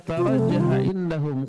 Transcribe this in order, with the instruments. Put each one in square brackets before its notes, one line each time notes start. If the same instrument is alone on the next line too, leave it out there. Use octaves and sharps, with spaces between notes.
[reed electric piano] C3 [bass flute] F4
[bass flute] C4
[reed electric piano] C3
[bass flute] A3
[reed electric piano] G3 [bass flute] D4
[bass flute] F4
[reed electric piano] C3
[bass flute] G4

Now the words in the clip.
tarajjaha indahum